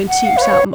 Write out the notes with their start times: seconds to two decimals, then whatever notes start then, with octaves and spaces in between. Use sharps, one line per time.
0.08 F#5
0.26 F5
0.37 B4
0.42 C#5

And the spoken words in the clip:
intimt sammen.